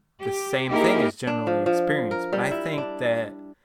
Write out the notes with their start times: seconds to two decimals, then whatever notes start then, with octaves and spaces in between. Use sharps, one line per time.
0.20 G4
0.68 A#3 D#4 E4 G4 G#4 A#4
1.27 D4
1.47 F3
1.66 F3
2.11 A#4
2.33 G3
2.51 E4
2.78 D4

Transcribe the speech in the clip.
the same thing is generally experienced. But i think that